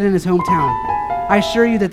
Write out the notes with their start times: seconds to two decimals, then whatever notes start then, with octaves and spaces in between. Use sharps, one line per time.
0.39 C6
0.48 B5
0.59 B5
0.68 A5
0.85 A5
0.89 G#5
1.10 F5
1.30 E5